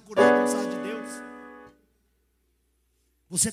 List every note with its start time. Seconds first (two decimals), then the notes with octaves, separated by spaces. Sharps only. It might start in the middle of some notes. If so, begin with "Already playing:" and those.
0.17 B3 D4 G#4 B4 C#5 D5